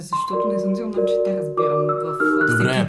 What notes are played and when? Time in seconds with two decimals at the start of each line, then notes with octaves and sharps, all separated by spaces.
0.13 C6
0.33 F#4 A#4 D5 C6
0.96 F#4 A#4 D5
1.57 F#4 A#4 D5 D6
1.89 E6
2.20 D#4 G4 A#4 F6
2.41 F#6